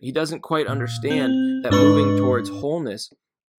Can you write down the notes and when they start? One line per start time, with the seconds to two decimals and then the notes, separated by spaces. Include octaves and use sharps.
0.68 A#2
1.10 C4
1.70 G#2 D4 B4 C#6